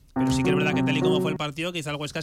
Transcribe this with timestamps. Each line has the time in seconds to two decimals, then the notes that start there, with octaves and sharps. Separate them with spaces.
0.16 C3
0.44 F#3
0.73 C3
1.02 F#3